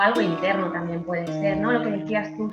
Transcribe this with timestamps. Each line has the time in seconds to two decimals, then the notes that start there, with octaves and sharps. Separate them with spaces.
0.15 D4 E4 F#4 B4
1.27 D#3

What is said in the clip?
algo interno también puede ser, ¿no? Lo que decías tú,